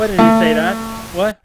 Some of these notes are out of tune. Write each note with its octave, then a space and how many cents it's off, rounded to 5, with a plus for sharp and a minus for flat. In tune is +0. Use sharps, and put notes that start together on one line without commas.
A3 +30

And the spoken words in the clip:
What did you say there? What?